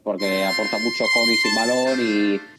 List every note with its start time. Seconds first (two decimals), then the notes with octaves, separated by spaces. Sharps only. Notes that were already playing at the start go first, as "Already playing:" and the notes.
0.20 A3 C4 F4 C6
0.62 C6
1.03 C6
1.45 A5
1.85 A3 D4 F4 C5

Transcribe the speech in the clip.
porque aporta mucho con y sin balón y,